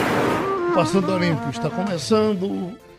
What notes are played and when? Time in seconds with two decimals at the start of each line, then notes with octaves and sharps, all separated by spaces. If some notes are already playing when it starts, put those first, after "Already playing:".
0.10 D4
0.26 D#4
0.42 G4
0.58 F4
0.74 D#4
0.89 F4
1.02 D4
1.06 D#4
1.22 D4
1.32 A3
1.37 A#3
1.53 A#3
1.70 A#3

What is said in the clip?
Passando a Limpo está começando.